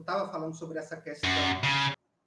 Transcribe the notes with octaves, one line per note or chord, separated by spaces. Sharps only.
F#2
C#3